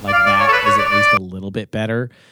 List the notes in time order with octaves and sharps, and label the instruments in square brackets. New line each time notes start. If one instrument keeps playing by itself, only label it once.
[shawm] D5
F5
D5
C#5
A4
B4
C#5
D5
D5